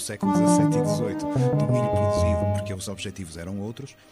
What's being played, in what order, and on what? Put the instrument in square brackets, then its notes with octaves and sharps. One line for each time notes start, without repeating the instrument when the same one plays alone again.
[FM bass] G3 [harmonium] D4
[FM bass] F3
F3
D#3
[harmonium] B3
G#3
B3
D#4
D4
[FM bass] C3 [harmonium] B3
[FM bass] D3 [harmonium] G#3
[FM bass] B2 [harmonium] G#3
[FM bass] G2
F2
G2